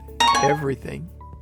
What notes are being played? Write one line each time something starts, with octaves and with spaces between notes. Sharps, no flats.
A#5
C#6
G#5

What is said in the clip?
Everything.